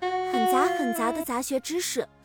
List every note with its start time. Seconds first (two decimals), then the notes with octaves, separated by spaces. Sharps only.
0.02 F#4
0.33 F#4
0.65 F4
0.95 E4